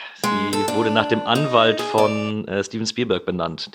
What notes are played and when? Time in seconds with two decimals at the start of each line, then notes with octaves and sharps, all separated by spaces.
0.24 G#3
0.53 A4
0.68 D4
1.35 D#4
1.79 G#4
1.98 D5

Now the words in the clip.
Sie wurde nach dem Anwalt von äh, Steven Spielberg benannt.